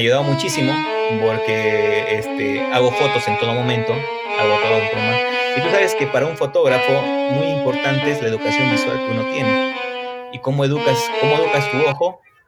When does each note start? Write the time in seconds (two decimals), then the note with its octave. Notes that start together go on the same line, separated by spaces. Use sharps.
0.17 E4
0.52 D#4
0.86 A3
1.19 A3
2.23 C#4
2.57 C4
2.90 G#3
3.25 G#3
3.59 A3
3.93 A#3
4.27 G#3
4.61 A3
4.96 B3
5.30 B3
5.64 A3
5.98 G#3
6.66 B3
7.01 C#4
7.69 D4
8.03 A3
8.38 D4
8.71 C4
9.40 C4
9.73 B3
10.76 A#3
11.11 A3
11.45 G#3